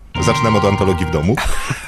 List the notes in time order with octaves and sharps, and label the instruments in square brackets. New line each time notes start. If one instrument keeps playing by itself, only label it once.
[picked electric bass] E2 B2 D3 [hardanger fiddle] G4 C6 [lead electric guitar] A#4